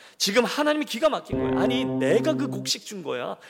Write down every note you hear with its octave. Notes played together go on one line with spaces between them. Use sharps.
C3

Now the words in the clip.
지금 하나님이 기가 막힌 거예요. 아니 내가 그 곡식 준 거야.